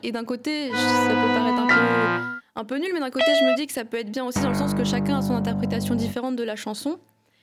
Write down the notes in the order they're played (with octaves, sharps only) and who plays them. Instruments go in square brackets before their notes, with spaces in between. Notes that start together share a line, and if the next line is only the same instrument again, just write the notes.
[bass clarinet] G#2 [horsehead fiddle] B3 B5 [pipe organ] B4
[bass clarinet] A#2 [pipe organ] F3 [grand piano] F6 B6
[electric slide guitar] E5
[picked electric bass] G1 G2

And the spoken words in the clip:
Et d'un côté, ça peut paraître un peu un peu nul, mais d'un côté, je me dis que ça peut être bien aussi dans le sens que chacun a son interprétation différente de la chanson.